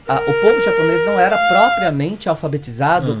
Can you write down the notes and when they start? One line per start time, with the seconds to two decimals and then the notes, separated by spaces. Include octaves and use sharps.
0.11 A#4
1.33 F5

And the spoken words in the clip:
A- o povo japonês não era propriamente alfabetizado Hum.